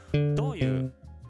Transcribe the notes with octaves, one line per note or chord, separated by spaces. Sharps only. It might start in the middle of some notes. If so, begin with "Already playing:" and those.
D3
C3